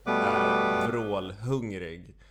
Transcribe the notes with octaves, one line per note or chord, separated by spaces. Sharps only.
B2 G3 A3 B3 B4 D6